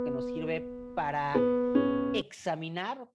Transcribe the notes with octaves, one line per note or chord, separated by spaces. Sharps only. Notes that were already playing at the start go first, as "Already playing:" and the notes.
Already playing: B3
B3
C#4